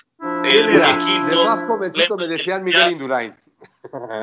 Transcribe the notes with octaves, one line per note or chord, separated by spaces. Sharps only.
F3 D4 E4